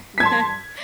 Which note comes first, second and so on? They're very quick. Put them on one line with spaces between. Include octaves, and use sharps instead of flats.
B6 G#6 A5 C6